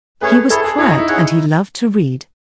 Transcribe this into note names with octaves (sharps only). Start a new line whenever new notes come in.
A3 C#4 G#4 B4 C#5
E4 G#4 A4 C#5
G#4
B3 E4 F#4 C#5
D#4
E4
C#4 G#4 C#5 F#5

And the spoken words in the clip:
He was quiet and he loved to read.